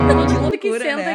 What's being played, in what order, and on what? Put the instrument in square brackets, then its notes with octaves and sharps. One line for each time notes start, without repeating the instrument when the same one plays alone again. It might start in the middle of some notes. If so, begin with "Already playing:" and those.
Already playing: [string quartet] E2 C#3